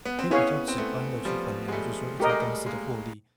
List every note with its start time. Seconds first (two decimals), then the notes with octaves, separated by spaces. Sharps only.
0.05 B3
0.19 C4
0.30 B3 C#4 E4 G#4 C#5 F5
0.68 C4
0.78 A3 B3
1.25 F3 G3
1.69 G#3
1.72 G3 A3
2.19 A3 G4 A#4 D#5
2.29 G#3
2.39 G3 A3
2.66 G#3 A#3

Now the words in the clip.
可以比较直观的去衡量，就是说一家公司的获利，